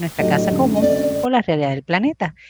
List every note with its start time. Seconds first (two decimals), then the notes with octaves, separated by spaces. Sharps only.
0.19 A2 F#3 A3 D4 G4 D#5
0.51 F#2 D3 A3 C4
0.74 D#5
0.82 F#2 D3 A3 C4 D5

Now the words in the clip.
nuestra casa común la realidad del planeta.